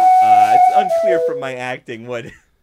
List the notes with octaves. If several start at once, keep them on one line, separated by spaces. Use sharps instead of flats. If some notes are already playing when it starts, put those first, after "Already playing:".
Already playing: F#5
E5
B4